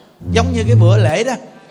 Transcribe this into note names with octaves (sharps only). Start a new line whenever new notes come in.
F2
A2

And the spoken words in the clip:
giống như cái bữa lễ đó.